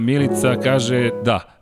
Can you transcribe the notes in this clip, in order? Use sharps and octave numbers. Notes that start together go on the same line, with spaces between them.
G#2 F3 G#3 C#5
F#4
G#4
A4
B4
C#5
B4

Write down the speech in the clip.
Milica kaže da.